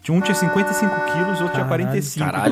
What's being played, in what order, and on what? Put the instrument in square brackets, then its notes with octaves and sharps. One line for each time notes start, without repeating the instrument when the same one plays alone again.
[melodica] D4 F#4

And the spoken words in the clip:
Tinha um tinha 55 quilos, outro Caralho. tinha 45, do Caralho.